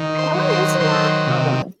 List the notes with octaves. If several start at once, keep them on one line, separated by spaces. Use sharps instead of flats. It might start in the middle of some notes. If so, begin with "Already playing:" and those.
Already playing: D#3
C5
F#3
C5
D#3 C5
C3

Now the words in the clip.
台湾也是啊，啊，不不，